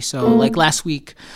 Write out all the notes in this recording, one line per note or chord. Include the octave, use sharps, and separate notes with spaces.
A3 A#3 A4